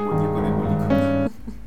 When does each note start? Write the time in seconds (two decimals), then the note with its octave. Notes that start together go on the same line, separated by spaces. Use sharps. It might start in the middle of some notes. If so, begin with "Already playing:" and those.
Already playing: G#4
0.11 G2 D#3
0.38 G#1
0.64 G2 D#3
0.90 G2 C#4